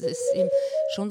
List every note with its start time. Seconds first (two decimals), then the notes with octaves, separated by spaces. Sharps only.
0.03 B4
0.15 B4
0.26 C#5
0.38 C#5
0.50 C#5
0.73 D#5